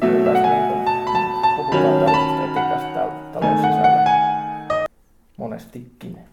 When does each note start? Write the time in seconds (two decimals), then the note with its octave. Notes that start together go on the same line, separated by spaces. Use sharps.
0.02 B2 F#3 A3 E5
0.26 E5
0.35 F#5
0.44 G#5
0.87 A5
1.07 B5
1.15 A5
1.43 A5
1.72 D#3 F#3 C#4 B5
2.07 A5
2.14 B5
2.56 F#5
3.41 D#3 A3 D#4 G#5
3.64 F#5
3.84 F#5
4.06 G#5
4.70 D#5